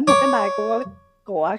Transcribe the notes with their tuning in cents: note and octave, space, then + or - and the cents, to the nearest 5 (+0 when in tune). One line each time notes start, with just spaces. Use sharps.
C#5 +5 D6 +0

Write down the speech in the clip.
một cái bài của của